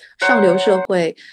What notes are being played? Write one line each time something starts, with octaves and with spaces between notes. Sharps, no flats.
F#3 C5 F#5